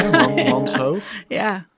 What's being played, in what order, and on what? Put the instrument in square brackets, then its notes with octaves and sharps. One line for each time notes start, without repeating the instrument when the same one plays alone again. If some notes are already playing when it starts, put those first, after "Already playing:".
Already playing: [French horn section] D3 G#3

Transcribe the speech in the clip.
hè? Man, manshoog. Ja.